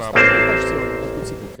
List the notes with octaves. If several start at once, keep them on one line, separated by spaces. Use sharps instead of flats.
A1 A#3 C4 C5 A5